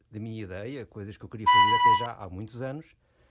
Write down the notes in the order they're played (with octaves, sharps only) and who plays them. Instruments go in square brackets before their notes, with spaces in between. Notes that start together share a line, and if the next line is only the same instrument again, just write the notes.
[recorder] B5